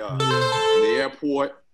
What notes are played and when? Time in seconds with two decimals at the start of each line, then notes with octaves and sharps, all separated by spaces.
0.20 A4
0.31 C5
0.41 C5
0.52 A4